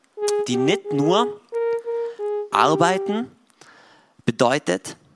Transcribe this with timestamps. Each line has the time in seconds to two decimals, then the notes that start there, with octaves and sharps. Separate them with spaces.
0.18 G#4
0.51 G4
0.86 G#4
1.52 A#4
1.86 A#4
2.19 G#4
2.53 G4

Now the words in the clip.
die nicht nur arbeiten bedeutet,